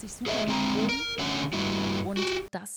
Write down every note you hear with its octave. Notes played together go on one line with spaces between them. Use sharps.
G#4 A4 C#5 D#5 E5
D3 G#3 C4 A#5
A#4
D3 A3 C#4 C#5 F#5
G2 G3 E4 F#4
F#4 G4